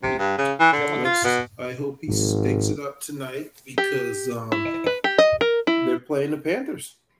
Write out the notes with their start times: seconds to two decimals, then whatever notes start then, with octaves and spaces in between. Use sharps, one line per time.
0.03 C3
0.19 G2
0.38 C#3
0.60 E3
0.73 D3
1.05 F4
1.24 B2
2.08 G#1 G#2 F3 F#3
3.78 G4
4.52 E4
4.86 B4
5.04 G4
5.18 D#5
5.41 A#4
5.67 E4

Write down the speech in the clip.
Killing let's. I hope he stinks it up tonight because um, they're playing the Panthers,